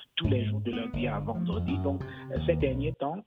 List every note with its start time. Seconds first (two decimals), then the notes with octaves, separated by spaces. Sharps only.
0.24 G#2
0.73 B3
0.93 G1
1.35 F3
1.52 F2
1.68 F#2
2.00 C3
2.36 D#2
2.60 B1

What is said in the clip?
tous les jours de lundi à vendredi. Donc, euh, ces derniers temps,